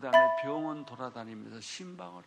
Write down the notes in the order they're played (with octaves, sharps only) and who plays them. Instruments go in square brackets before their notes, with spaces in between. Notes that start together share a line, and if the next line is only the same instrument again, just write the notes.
[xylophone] E5 B5 A6